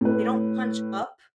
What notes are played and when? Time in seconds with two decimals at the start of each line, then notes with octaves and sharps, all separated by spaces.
0.01 A2 B4